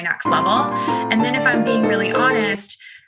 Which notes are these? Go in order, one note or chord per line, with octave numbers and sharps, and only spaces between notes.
A2 G3 C4 F4 C6
C6
A#2 G3 D4 D6
C6
A2 A3 C4 F4 A#5
D3 A3 D4 A5
D5
D#3 A#3 D4 F4
C5
A#2 A3 D#4 A4
D#3 A3 D#4 C5
A4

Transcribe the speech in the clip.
next level. And then, if I'm being really honest,